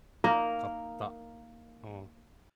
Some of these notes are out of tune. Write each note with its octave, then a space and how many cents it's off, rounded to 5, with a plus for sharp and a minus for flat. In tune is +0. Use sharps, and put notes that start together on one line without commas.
A#3 -5 D#4 +0 A#4 +0